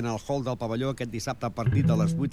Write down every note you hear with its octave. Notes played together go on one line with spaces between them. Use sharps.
B2
G#2
D#3
E3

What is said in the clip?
en el hall del pavelló aquest dissabte a partir de les 8